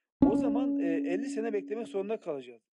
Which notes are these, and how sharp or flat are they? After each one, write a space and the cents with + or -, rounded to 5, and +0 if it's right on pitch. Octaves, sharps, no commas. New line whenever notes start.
C#4 +25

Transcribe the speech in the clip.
o zaman e, 50 sene beklemek zorunda kalacağız.